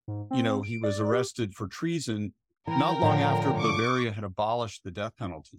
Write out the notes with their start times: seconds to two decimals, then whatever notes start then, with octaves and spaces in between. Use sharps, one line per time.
0.08 G#2
0.31 C4
0.63 D7
0.84 D5
1.12 G4
2.67 E3 A#4 G5
3.02 A2 D3 F3
3.58 C#6 D6